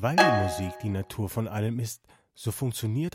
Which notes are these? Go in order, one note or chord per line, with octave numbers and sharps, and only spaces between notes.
F#4 D#5 G#5